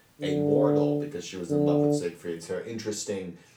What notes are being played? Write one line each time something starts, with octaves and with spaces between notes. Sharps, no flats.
D3
D3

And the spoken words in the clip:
a mortal because she was in love with Siegfried. So interesting